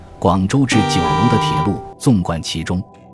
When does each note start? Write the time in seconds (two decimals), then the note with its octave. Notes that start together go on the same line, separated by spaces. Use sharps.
0.72 D3 B3 D4 G4 A#4
1.03 D3 D#3 G#5 B5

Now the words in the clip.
广州至九龙的铁路纵贯其中。